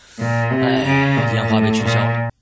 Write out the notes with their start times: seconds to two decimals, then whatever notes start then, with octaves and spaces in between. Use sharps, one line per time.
0.19 A#2
0.51 C3
0.85 C#3
1.17 A#2
1.50 A2
1.83 A#2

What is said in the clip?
哎，烟花被取消了，